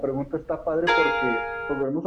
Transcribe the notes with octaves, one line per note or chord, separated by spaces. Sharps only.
G#4 A#4 F5